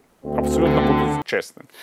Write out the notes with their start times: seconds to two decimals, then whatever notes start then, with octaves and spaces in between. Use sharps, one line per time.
0.24 D2 C4
0.67 D3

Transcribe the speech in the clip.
абсолютно буду чесним.